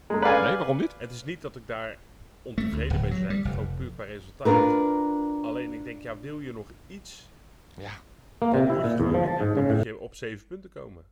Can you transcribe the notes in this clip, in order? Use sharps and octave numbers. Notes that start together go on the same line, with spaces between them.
G#3 A3
B4 D5 F5 G#5
A3
D2
D1
F#3
G3
F1
D4 F4 A#4 B4
A#3
C3
E4
A#2
E2
F3
A5
G#2
C#3
A2